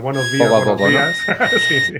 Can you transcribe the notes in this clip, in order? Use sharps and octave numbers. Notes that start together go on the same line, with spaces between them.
G#6
A#6
A#6